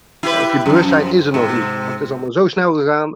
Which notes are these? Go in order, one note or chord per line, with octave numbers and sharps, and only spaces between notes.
E4 G4 B4
F#2 F3
G#2 C3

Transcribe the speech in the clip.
of je bewustzijn is er nog niet. Want het is allemaal zo snel gegaan.